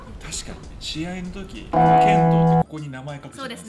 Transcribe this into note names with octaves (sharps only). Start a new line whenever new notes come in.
E3 F#5